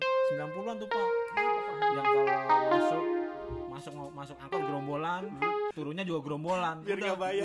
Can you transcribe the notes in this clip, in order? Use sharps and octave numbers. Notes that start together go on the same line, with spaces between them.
C5
A#4
G#4
G#4
G#4
G4
D#4
F4
G4
G#4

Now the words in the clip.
90-an tuh pak Kenapa, Pak? yang kalau masuk masuk masuk angkot gerombolan turunnya juga gerombolan Biar nggak bayar.